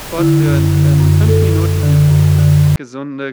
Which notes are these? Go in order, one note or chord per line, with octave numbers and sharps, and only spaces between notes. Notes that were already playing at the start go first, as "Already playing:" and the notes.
D3 E4
F#2
D3
F#2
D3 A4
F#2
D3
F#2
D3